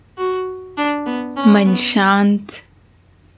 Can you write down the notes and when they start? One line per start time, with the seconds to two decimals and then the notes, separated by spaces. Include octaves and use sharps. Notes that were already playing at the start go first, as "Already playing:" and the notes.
0.18 F#4
0.77 D4
1.06 B3
1.37 C#4
1.66 B3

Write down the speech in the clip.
मन शांत,